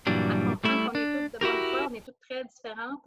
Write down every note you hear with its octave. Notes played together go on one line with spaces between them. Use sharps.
G2 A#2 E3 F#3 G3 D4
G3 A3 E4
D4
E4 F#4 G4 A#4